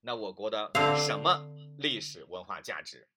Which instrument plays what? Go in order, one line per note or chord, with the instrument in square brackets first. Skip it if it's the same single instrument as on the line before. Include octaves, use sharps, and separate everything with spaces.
[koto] D3 C4 F5